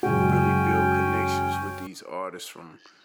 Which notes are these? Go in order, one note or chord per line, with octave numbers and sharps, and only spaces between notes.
F#2 C#3 G#3 C#4 F#4 G5